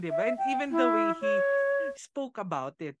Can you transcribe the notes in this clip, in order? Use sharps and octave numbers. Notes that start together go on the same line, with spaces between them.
E5
G5
E4
C#5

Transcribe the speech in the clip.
di ba? And even the way he spoke about it.